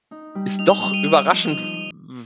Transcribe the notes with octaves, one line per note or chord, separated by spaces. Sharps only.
D#4
G3
D#4 F7
G7
G3 F7
D#7
D#4
F3
D#4 F7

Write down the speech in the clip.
ist doch überraschend,